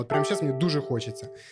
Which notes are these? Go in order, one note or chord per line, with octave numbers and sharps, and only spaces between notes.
G4 A4 E5